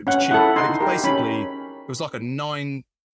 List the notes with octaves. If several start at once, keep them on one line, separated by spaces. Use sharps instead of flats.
C#4 F#5
E4 A4 F#5
D#4 C6
G4 A#4
C#4 B5